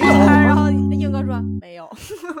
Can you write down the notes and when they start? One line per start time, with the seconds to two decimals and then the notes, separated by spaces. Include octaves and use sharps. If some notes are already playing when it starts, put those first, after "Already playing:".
0.01 F#2 G#3 C#4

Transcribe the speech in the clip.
没有然后英哥说没有。